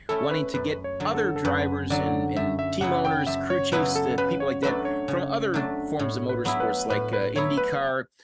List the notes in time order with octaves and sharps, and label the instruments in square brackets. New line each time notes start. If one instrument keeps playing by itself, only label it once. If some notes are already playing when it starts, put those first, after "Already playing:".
[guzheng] A3 C#4 E4 [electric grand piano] A4
[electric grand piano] B4
[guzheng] F#2 [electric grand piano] B4
[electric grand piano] C#5
[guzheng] D3 F#3
[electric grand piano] A4
A4
[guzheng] F#2 [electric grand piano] B4
[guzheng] D3 F#3 [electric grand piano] D5
[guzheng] F#2 [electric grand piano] E5
[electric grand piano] E5
[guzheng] C#3 F#3 B3 E4 [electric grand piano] F#5
[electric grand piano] G5
[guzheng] F#2 [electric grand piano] E5
[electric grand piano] C#5
[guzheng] C#3 F#3 B3 E4 [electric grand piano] B4
[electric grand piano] A4
[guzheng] C#3 [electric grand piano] B4
[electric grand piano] C#5
[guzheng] F#3 A3 D4 [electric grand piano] B4
[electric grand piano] C#5
[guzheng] C#3
F#3 A3 D4
[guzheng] A2 [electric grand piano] C#5
[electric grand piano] B4
[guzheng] F#3 B3 E4
[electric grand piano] B4
[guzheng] A2 [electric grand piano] B4
[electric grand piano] B4
[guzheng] F#3 B3 E4 [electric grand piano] C#5
[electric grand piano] B4